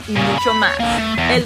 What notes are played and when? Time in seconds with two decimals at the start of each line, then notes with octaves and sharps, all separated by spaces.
0.16 A#2 C#3
0.38 B5
0.63 C#5
0.80 D3 A#3
0.98 A3
1.18 E2